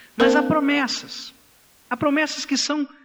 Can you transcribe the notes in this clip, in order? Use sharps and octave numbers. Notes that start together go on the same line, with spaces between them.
A#3 C4 D4 A#4 C5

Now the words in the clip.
Mas há promessas. Há promessas que são